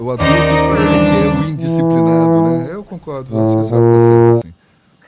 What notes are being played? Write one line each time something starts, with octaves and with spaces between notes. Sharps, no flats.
D#2 C#4 D#4 C5 D5
G2 E3 D4 D5
E3
A2
A#2